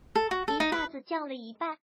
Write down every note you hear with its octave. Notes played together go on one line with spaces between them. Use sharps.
A4
F#4
A4
D#4
B4